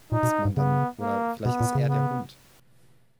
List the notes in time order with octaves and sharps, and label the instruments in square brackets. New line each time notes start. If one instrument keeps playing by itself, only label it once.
[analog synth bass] A#2 [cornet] D#4
[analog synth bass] B2
G#2
[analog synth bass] C#3 [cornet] B3
[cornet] A#3
[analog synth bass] B2 [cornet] B3
[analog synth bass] A#2
C#3
[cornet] B3